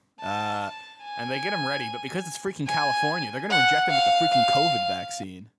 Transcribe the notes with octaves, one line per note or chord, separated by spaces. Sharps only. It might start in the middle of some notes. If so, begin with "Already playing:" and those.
A5
G#5
G#5
F#5
F5
F5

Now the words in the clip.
Uh and they get him ready, but because it's freaking California, they're going to inject him with the freaking COVID vaccine.